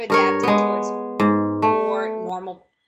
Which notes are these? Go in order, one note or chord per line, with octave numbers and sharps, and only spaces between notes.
G2 A#4 C#5
G#3 B3
G#2
A3